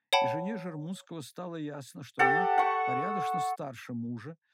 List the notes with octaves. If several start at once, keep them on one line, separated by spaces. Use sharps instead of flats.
C#5 F#5 G5 A5 B5
G4 A4 F#5
F#5 C#6